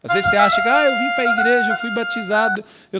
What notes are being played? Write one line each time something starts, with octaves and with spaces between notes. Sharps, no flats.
F5
F5
E5
F5
F5
F5
F#5
F5
F#5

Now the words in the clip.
Às vezes você acha que, ah, eu vim para a igreja, eu fui batizado, eu